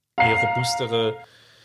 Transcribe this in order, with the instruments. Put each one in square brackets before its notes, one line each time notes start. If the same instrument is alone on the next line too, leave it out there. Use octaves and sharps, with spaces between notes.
[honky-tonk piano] F5 A#5 C7